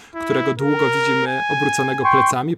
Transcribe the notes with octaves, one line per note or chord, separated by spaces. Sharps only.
E4
A#4
G#5
G5 C6 C#6